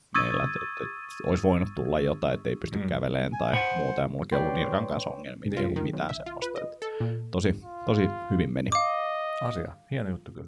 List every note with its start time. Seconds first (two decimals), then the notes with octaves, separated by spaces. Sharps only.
0.14 C#6 D#6 E6 G#6 A6 D#7
3.32 G#5
3.53 C5 F#5 G#5 B5
4.32 B4 C#5 D5 G5 C6
5.57 F4
5.76 D#3
5.93 B1
6.09 E5
6.26 F4
6.42 B4
6.56 D#5
6.82 A4
7.00 A#2
7.63 F4
8.72 D#5 F5 D6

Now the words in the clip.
meillä, että, että, että olisi voinut tulla jotain, että ei pysty mm. kävelemään tai muuta. Ja mullakin ollut Nirkan kanssa ongelmia, niin. ei ollut niin. mitään semmoista. Että tosi, tosi hyvin meni asia. Hieno juttu kyllä.